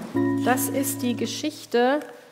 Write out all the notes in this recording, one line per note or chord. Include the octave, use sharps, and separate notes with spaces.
A2 C#4 F4 B5 A#6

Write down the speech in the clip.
Das ist die Geschichte